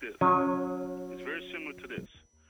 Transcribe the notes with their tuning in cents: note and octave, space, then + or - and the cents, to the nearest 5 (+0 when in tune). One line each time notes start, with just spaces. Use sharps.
F#3 -35 C#4 +0 G#5 -25